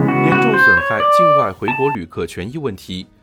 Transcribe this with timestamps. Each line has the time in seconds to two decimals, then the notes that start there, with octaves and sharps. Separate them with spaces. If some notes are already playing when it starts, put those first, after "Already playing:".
Already playing: C#3 E3 G#3 B3
0.08 F#4
0.32 F#4
0.54 C5
0.77 C#5
1.00 D5
1.68 A5